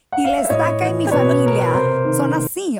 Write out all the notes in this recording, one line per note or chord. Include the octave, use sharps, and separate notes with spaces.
F#5
F5
E5
A2 C#5 D#5
E3
B2 B4 C#5
A#4
B4
C3 A#4 C5
D#3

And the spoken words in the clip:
Y la estaca y mi familia son así.